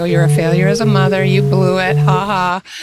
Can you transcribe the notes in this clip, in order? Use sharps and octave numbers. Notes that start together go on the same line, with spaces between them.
D3
D#3
C#3
C#3
D3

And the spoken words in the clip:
Oh, you're a failure as a mother. You blew it. Ha